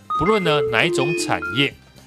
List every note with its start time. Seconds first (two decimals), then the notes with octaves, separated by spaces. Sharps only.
0.10 D#6
0.26 C7
0.45 A4
0.83 F4
1.01 D#7
1.18 D#4
1.42 F6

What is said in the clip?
不论呢哪一种产业，